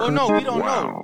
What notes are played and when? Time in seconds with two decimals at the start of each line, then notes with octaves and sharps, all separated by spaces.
0.08 D3
0.28 G#3 D#4 G#4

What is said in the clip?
Well, no, we don't wow. know.